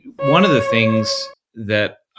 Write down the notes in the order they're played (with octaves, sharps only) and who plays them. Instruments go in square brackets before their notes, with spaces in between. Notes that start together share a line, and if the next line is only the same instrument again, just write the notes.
[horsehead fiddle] C#5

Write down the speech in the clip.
one of the things that